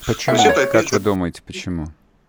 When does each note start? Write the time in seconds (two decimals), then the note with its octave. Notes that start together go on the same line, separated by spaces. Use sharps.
0.28 E5
0.39 F#5
0.49 C#5